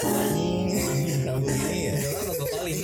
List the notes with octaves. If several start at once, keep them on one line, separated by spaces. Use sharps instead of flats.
B2 G#3 D4 F4 G#4
C3 G3 C4 F4
G#3 D4 G#4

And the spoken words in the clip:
Anjing kamu gini ya. Gak apa gue calling.